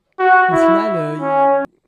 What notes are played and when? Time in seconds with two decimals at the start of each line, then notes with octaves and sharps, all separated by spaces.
0.19 F#4
0.52 E4
1.21 C#4